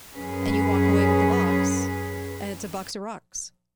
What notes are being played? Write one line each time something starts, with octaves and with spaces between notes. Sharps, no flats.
F#2 C#4 G#4 B4